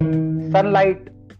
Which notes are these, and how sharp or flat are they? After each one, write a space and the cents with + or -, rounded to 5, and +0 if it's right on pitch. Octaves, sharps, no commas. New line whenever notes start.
D#3 +35